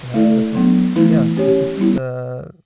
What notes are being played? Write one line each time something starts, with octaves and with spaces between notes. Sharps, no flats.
A3 E4 A4 D5
F#3 B3 D4
E3 A3 E4
C#4 G4 C#5
G3 B3 E4